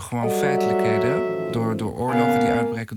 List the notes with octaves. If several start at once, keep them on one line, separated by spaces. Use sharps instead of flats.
F#3 G3 A4 D5 D#5 F#5
E5
A1 D#3 F3
C#3 A#3 B3 F5 G#5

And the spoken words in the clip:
gewoon feitelijkheden. Door, door oorlogen die uitbreken,